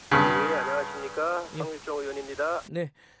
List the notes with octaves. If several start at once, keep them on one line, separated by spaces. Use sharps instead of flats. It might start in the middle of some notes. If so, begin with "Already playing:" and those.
G2 C#3